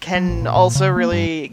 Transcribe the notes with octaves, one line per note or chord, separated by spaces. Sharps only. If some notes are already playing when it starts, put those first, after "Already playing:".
F#3
A1
A#2
A#2
C#3
A#3
G2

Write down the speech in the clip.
can also really